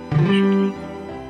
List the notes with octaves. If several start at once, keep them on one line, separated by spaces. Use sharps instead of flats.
D3
F3
G3